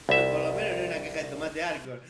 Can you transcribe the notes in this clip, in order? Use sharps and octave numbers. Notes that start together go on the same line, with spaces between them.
C2 E5